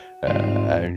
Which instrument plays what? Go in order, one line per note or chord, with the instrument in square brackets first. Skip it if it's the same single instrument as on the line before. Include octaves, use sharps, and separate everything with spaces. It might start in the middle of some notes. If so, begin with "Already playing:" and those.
Already playing: [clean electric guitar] F#4
G#2 D#3 G3 C4 F4